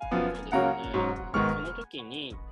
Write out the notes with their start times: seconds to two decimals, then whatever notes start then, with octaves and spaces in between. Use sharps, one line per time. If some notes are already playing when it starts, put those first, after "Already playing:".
Already playing: F5 G#5
0.11 F#2 F3 B3
0.52 C#2 C#3 F#3 A#3 C#4 F#5 A#5
0.94 G#2 F#3 C#4
1.34 G#2 D#3 G#3 B3 C#6 F6